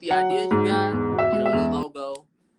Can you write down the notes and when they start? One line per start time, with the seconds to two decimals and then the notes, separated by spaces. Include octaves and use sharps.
0.10 F#3 F#5
0.30 F#3
0.51 G#2
0.71 G#2
0.92 E2
1.12 B2
1.19 E5
1.33 G#3
1.46 E5
1.53 E2